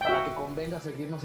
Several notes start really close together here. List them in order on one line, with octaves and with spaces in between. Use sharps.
G5 E5 F#4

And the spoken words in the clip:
para que convenga seguirnos